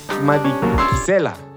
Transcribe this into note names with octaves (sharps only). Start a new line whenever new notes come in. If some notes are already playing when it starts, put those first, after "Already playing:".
G2 D#4
D4
C#4
D#2 F#3 A#4
F4 C#5 D5 C6 E6